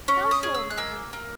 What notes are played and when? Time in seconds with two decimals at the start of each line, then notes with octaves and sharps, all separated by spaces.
0.08 C#4
0.31 D#6
0.43 G#4
0.55 E6
0.71 F#6
0.78 A#3 E6
1.13 A#3